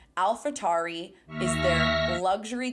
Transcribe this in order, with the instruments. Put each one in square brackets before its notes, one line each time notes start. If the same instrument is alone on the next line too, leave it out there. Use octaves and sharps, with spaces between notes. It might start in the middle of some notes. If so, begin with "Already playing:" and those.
[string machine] D#2 E5 C#6 F6 A#6 B6